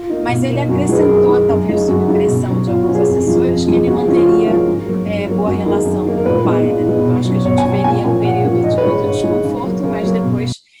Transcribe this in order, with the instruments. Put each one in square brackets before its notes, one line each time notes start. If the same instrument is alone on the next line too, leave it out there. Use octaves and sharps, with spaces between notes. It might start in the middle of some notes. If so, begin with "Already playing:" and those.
Already playing: [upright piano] F4
A#3 D#4
B2
A#3 D#4
F#2 F#4
D#3 G#3 B4
A#4
F#2 G#4
D#3 G#3
F#2
C#3 G#3 D#4
F#2 F#4
C#3 G#3 D#4
B2
F#3 C#4
B2 F4
F#4
F#3 C#4
G#4
F2
F3 G#3
F2
F3 G#3
C#3 F#4
G#4
F3 G#3 C#4 G#4
F4
C#3 F#4
F3 G#3 C#4 A#4
G#2
F#3 A#3
G#2
F#3 A#3
F#2 F#4
D#3 A#3 D#4 G#4
F#2
D#3 A#3 D#4
A#4
A#2 B4
G#3 B3 D#4
A#2
G#3 B3 D#4
B2
F#3 C#4
B2 C#5
G#5
F#3 C#4
G#5
A#2 G#5
F3 A#3 C#4 G#5
A#2 F#5
F3 A#3 C#4
G#2 D#5
B4
D#3 G#3 C#5
G#2 C#5
D#3 G#3
C#3
F#3 A#3
C#3 A#4
F#3 A#3
B2